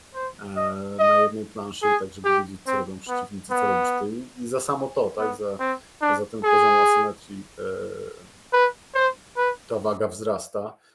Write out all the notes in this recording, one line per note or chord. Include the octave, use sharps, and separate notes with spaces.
C5
D#5
D#5
G#4
G4
C4
B3
B3
B3
C4
D4
G#4
B4
C5
B4